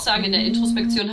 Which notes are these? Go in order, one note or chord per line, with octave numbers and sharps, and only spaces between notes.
F#3
G3
A3
A#3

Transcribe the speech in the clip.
sagen, in der Introspektion